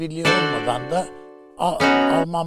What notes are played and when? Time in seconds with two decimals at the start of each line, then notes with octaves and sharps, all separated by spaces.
0.25 D4 F#4 A4 C5 D5
1.80 B3 C#4 D#4 F#4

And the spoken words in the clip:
Birliği olmadan da Alman